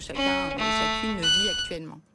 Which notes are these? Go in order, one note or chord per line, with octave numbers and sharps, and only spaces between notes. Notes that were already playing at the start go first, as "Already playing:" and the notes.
C#4
A3
F#6